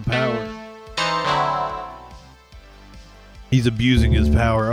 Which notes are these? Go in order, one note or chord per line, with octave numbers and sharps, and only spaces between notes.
A3
E3 D#4 C5 A#5 A6 C#7
D3 F#3 C4 E4
D2